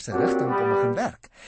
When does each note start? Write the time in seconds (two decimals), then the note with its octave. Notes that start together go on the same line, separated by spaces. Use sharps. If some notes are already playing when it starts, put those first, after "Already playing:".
0.11 A#2 F#3 C4 D4 F#4 G4
0.47 G3 B3